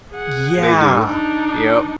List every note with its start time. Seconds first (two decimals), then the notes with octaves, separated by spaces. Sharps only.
0.11 G#4 F#5
1.01 D4 D#4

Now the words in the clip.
Yeah. Yep.